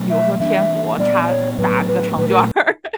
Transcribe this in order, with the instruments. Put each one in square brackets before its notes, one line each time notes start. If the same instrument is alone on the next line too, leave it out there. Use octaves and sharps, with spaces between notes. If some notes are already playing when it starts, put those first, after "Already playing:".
Already playing: [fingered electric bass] B2 F#3 A3
[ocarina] E5
[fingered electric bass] E3 G3 A#3 D4 [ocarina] E5
[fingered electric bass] A#2 G3 B3 [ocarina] D5
[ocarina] C#5
[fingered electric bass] A2 F#3 B3 [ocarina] B4
[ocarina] B4
[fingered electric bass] A#2 F#3 A3 [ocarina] B4
[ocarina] A#4